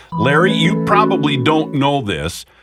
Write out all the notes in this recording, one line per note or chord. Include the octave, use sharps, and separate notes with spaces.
E3 B5
C#5
A3 C#4
B4
E3 A4
A3 C#4 F#4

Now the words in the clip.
Larry, you probably don't know this,